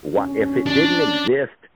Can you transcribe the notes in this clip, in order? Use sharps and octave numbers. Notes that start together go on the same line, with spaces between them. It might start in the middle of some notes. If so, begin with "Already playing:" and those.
C#4
C#4
C#4 D4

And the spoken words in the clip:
Why, if it didn't exist,